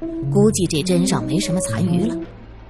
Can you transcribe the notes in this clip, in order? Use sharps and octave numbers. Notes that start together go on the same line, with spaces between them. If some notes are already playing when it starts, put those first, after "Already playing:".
E4
C#3
F#2
F#3
C4
G3
D#4
C#5
A2
F3
E4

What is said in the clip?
估计这针上没什么残余了。